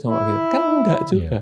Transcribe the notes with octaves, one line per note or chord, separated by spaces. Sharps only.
E4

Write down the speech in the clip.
sama Pak kita. Kan enggak ya, juga.